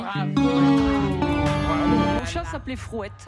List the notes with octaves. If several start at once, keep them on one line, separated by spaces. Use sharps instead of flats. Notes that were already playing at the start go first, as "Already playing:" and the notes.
D3 G3
D2 C#4
D3 G3
D2
D3 G3
D2 D4
D3 G3
D2
C#3 F#3 A3 E4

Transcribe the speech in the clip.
Bravo. Ouais. Bravo. Mon chat s'appelait Frouette.